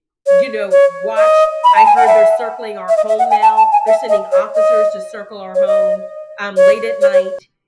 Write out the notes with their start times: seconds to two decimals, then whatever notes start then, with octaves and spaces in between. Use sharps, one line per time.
0.27 C#5
0.71 C#5
1.17 D#5
1.64 B5
1.76 A5
1.86 G#5
1.96 F#5
2.07 E5
2.89 E5
2.97 D#5
3.08 E5
3.19 F#5
3.30 G#5
3.42 A5
3.57 A5
3.72 G#5
3.87 E5
4.09 D#5
4.32 C#5
4.55 D#5
5.55 C#5
5.67 D#5
6.57 C#5
7.01 C#5
7.13 C#5